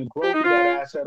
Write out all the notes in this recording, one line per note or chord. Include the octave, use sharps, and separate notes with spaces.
G4
D#4
F4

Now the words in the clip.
the growth of that asset